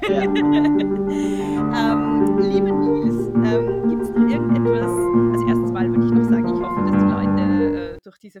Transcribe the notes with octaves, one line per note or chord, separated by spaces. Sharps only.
G3
D4
D3
D4
G3
G3
D4
G3
D3
D2
D3
D2
D3
G3
G3
G3
D3
A#4
A#2
G4
A#2
A#4
G4
A#3
G4
A#3
A#2
A#2
A#4
F3
F4
A#2
F4
A#2
F3
A#2
A#2
A#3
A#3
F3
F4
G2
G2
G2
G2
D4
A#4